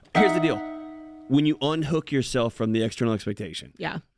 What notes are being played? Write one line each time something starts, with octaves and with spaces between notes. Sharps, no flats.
D#4 E5 F#5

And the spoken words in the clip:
Here's the deal: when you unhook yourself from the external expectation, Yeah.